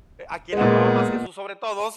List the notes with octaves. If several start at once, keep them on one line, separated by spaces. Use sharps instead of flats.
A#2 G#3 B3